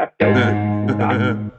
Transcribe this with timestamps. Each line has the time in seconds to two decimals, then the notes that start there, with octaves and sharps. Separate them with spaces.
0.21 G#2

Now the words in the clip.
até o Francisco